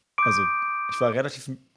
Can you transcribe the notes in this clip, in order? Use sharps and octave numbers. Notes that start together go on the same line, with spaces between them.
C6 D6 D#6 G6 D7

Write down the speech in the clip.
also, ich war relativ m